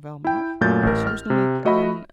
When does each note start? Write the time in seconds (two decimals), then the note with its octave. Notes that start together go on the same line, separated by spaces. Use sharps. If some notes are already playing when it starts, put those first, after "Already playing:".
0.24 E4 G5
0.61 F#2 A#2 A3 A#4 G6 A6
0.83 A1 A#4
1.07 F6
1.30 C3
1.65 A3 F#4 D#5 E5 B5